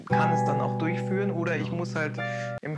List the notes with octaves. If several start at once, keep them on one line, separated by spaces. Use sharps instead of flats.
B2 G3 G#5 B6
D5 F5 D6 F6 A6